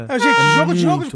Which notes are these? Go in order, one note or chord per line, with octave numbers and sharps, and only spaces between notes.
A#4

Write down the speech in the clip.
Ah, gente, É jogo, de jogo de muito.